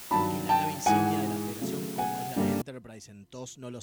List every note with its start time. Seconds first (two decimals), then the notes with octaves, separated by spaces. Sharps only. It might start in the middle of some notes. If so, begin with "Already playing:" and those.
0.11 G2 D#3 F#3 A5 B5
0.49 G5 A5
0.86 G#2 E3 G#3 F#5 G#5
1.61 C#3 F#3 A3
1.98 F#5 G#5
2.36 G2 D3 G3 A#3